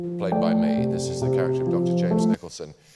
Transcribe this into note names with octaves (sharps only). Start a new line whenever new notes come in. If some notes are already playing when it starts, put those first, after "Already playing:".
Already playing: F3
A3 D5 G5
C3
C3
F3
A3